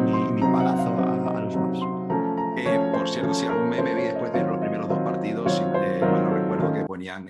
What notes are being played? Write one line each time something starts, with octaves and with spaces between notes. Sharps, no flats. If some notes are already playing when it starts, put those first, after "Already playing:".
Already playing: C3 F#3 C4 D#4
C6
C3 F#3 C4 D#4 A#5
F#5
F#5
F5
C3 F#3 C4 D#4 F#5
D#5
C3 F#3 C4 D#4 A#5
C6
F3 A3 C#4 A#5
A#5
F3 A3 C#4 C#5
C5
F3 A3 C#4
A#4
F3 A3 C#4 C5
C#5
D#5
D#3 F#3 C4 F4 C#5
D#5
D#3 F#3 C4 F4
D#3 F#3 C4 F4 C#5
C5
D#3 F#3 C4 F4 A#4
A4
A4
D#3 A3 C#4 F4 A#4